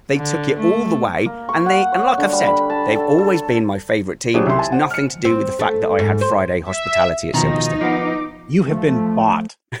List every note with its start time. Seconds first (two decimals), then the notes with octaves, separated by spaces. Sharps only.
0.16 D3
0.59 A3
1.26 A#3
1.49 C#6
1.66 F#5
1.92 C#5
2.18 D3
2.32 G3
2.47 B5
2.70 A5
2.96 A4
3.19 A4
4.34 F#3 D4 E4 G4 G#4 C5
4.47 C2 C3 E4 C6
4.59 G#5 A5
4.72 C5 F#5
4.91 F6 C#7
5.25 C4
5.59 A3
5.99 G#2
6.21 C5
6.64 E5
7.34 B2 D#3 F3 D#4 D#5 A#5 B5
7.81 F3 B3 A#4 F#5 A#5 D6
8.64 F3 A3